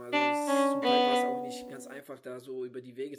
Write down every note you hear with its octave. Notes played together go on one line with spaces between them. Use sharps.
D4
C#4
B3